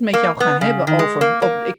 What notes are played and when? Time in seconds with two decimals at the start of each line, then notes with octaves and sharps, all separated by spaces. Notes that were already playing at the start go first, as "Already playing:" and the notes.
0.14 A#3
0.40 B3
0.61 C#3
0.87 D#3
0.99 G#3
1.21 A#3
1.42 A#3